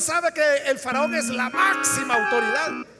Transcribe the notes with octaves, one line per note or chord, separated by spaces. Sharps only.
A#3 F6 D#7
C#4 D#4 G#4 C5 C#6 D#6 E6
G4 G#5
G5 D6 D7
B3 D#4 F#4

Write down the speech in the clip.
sabe que el faraón es la máxima autoridad.